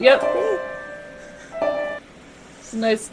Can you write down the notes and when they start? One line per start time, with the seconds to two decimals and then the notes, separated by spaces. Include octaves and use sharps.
0.01 E5
0.08 D5
0.15 C5
0.23 D5
1.52 E5
1.62 D5